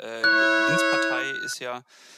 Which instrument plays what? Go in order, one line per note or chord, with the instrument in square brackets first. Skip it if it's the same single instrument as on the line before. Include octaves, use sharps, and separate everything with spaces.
[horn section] E4 C#5 [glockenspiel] F#6